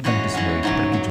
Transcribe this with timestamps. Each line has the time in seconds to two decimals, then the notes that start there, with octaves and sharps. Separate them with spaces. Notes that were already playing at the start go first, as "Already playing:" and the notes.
0.04 E3 G#3 C#4 F#4
0.34 E3 G#3 C#4 F#4
0.63 G#2 F#3 C#4
0.93 F#3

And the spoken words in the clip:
కంట్రీస్లో ఇప్పటికీ